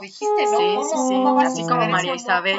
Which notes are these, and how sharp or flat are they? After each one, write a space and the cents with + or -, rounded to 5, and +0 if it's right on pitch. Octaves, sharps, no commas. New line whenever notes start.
G#4 +10
C4 -25
E3 +10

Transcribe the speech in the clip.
dijiste, ¿no? Sí, ¿Cómo, sí, sí, cómo va a así como María Isabel.